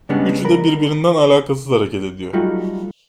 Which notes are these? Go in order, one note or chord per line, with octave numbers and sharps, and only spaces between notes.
C#3 G3 G#3 B3 C#4 D4
A#4 B5
F#3 G3 A3 D#4 F4 F#4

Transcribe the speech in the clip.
Üçü de birbirinden alakasız hareket ediyor.